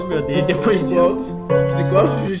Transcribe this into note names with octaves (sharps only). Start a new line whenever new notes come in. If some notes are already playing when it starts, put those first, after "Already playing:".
Already playing: C5
A3
F#3
D3
C4
A3
F3
C#3 B4 C#5
C#3
A3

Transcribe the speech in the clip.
não me odeie depois disso. Os psicólogos